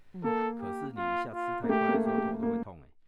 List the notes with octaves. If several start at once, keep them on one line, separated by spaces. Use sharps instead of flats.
A#3 A4
G4
F4
F4
A#3
A3 G4
A#3
A3
G4
A3
A#3